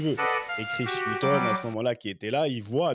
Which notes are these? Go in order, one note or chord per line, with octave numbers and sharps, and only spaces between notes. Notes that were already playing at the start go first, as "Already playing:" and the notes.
A4 B4 D5 D#5 F#5 A5
F5
F#4 G4
F#3 G3 D6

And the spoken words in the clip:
veux. Et Chris Hutton, à ce moment-là, qui était là, il voit.